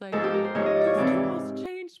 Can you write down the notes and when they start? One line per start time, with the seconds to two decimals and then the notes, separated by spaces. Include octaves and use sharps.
0.12 G#2 F3 G#3 A4
0.24 G4
0.34 A#4
0.44 C5
0.55 G#2 F3 G#3 C#5
0.66 D#5
0.76 D5
0.86 C#5
0.97 F2 C3 E3 G#3 D5